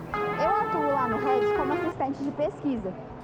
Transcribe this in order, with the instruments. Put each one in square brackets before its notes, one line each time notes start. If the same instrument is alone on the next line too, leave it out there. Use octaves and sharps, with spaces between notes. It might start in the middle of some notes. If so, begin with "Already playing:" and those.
[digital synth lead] G#4
A4
G#4
G#4
G#4
F#4
F4